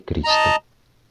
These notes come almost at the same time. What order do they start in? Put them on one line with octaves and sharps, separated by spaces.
A#5 D#5 A5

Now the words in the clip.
Cristo.